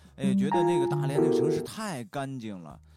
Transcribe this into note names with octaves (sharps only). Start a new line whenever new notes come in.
G3
F4 G#5 A#5
D3
B3 E4 F#4 G4 A4 A#4